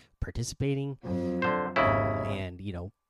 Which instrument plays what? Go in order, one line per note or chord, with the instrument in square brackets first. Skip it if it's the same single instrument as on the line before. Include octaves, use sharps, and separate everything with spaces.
[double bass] F2 F#3
[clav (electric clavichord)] D3 C5
[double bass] G#1 [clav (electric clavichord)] D#2 C#3 E4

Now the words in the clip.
participating, uh, and you know,